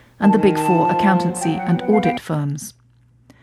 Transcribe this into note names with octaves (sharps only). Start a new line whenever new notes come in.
D#3 A5
G#5
A5
F3
F#3
G5
F#5
B3
F5
G5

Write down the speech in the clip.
and the big four accountancy and audit firms.